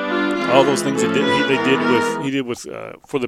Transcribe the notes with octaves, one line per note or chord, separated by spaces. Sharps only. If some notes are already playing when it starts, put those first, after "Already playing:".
Already playing: G3 B3 D4
F4
E3 G#3 C4 F4
F3 A3 C#4 A4
B4
E3 G#3 B3 A#4
A#4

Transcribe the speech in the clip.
all those things that did, he, they did with he did with uh, for the